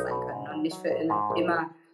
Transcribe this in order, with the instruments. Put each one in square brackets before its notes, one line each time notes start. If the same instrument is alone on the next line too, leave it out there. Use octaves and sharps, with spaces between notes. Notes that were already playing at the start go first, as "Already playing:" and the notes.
Already playing: [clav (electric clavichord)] B1 D#4
B2
G#2
F#3
F#3
A#1
G#2
A#1